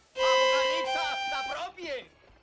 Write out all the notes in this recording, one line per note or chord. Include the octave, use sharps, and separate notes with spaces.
C5 B5
G5